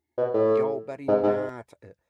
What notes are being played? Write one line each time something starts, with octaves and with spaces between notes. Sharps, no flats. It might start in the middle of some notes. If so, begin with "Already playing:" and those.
B2
A2
G#2
G#2